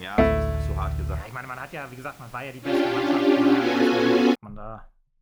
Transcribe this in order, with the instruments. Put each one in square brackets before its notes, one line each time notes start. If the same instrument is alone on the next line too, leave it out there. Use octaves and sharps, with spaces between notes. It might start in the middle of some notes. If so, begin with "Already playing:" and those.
[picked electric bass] A1 D2 [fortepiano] A3 E4
[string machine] C#4 D4 F4 G4
B3 C#4 F4 F#4 A4 G#5